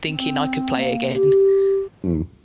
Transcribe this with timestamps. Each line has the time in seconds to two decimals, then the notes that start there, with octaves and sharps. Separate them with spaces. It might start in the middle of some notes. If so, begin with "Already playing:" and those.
0.07 C4
0.76 A#3
1.13 G4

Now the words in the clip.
thinking i could play it again Hmm.